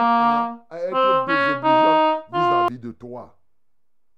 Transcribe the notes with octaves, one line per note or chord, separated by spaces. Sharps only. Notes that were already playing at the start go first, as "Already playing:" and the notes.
Already playing: A#3
C4
C#4
D#4
F4